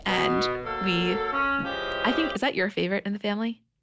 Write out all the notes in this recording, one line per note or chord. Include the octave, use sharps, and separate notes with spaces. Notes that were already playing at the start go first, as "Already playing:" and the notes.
B2
F#3 A#3 A4
C#4
E3 F3 G#3 C#4 G4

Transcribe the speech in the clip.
And we, I think, is that your favorite in the family?